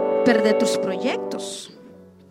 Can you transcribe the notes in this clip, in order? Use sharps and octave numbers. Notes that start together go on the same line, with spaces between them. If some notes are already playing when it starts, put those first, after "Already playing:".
Already playing: A2 G3 B3 D4 A4 C#5
B2 G3 B3 D4